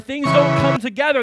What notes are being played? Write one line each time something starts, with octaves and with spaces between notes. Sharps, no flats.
C#3 E3 C#6